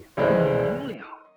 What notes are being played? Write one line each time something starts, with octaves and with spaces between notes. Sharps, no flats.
F1 C#2 A2 E3 G#3 C5